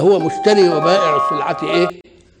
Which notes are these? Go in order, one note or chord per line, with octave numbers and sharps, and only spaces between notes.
G5
G#5
G5
D#5
C#5
D#5
F5
D#5 F5